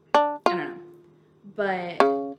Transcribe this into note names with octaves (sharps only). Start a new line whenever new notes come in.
D4
F4
C#3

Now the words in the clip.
I don't know. But,